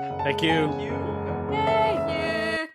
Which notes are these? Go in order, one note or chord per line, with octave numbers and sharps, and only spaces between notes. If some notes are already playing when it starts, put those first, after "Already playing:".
Already playing: C#3 F#5
F#1
A5
G#3
E2 G#5
C#3
F#1
G#3
E2
C#3
F#1 E5
G#3
E5
E2
A3 E5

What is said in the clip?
Thank you. Thank you. That was Thank you.